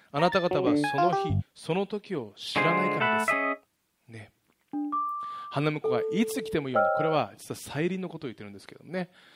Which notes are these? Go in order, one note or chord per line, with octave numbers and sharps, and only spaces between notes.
A#5
A6
F#3
D3
G#5
F4
G4
G1
D3 G#3 F4 G#4 C5
A3 A4 E5 F#5 B5
C#4 G#4 D#5 E5
D4
D6
A4
C5 C#5 D#5 G5 E6 F6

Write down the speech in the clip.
あなた方はその日その時を知らないからです。ね。花婿がいつ来てもいいようにこれは実は再臨のことを言ってるんですけどもね。